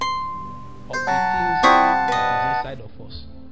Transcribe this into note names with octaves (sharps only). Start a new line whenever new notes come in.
C6
C5
F#3 F#5 A5
G3 C4 E4 F4 C#6 D#6
B4 D#5